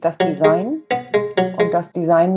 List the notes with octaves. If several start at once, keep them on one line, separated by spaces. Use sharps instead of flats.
F#3
G#3
B3
G#3
F#3
G#3